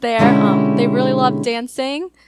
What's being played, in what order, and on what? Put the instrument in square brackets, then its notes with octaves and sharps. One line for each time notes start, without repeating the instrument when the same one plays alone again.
[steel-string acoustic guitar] B2 D3 G#3 C#4 E4 G4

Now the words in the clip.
there. Um, they really loved dancing.